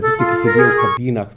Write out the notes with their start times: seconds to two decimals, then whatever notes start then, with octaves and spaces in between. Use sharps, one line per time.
0.01 A4
0.19 F4
0.45 A#4
0.58 G#4
0.77 C#6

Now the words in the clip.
tiste, ki sedijo v kabinah